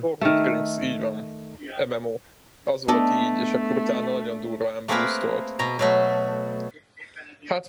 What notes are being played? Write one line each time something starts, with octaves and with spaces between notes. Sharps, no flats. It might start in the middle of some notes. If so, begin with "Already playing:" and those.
D#3 A3
A3 B3 D4 A4 D#5
A3 A#3 C4 G#4 B4 F5
B2 A#5
B2 F#3 A3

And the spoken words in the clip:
Lord of Rings, így van. MMO. Az volt így, és akkor utána nagyon durván boostolt. Hát